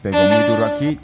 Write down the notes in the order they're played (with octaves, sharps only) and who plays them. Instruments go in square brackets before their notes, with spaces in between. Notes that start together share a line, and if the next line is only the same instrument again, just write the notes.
[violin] D4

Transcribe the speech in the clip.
pegó muy duro aquí,